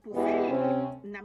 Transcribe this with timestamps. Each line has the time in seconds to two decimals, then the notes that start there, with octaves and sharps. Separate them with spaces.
0.12 E2 B2 G#3 B3 E4 G4
0.47 C3 C4 C#4